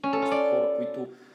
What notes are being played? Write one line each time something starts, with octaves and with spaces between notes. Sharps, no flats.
C#4
A4
F4
D5